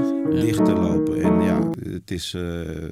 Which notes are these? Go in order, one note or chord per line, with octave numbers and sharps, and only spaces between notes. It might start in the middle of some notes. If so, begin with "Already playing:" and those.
Already playing: C#4 E4
D#3
F#3 A3 D#4
D#3
F#3 A3 D#4
E3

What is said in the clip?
dicht te lopen. En ja, het is eh